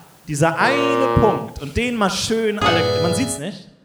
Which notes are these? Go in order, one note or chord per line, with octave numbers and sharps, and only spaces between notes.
A#2
G2 A#2 G#4 B4 D5 E5 F#5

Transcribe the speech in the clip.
Dieser eine Punkt. Und den mal schön alle. Man sieht's nicht,